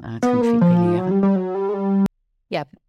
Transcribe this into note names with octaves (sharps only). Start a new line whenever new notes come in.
B3
A#3
F3
F#3
G3
G3
F#3
G3
G#3
G3